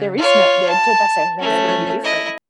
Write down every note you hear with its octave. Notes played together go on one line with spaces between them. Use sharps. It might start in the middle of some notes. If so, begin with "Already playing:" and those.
F4 C#5
A5
A3 C#4
E4 D#5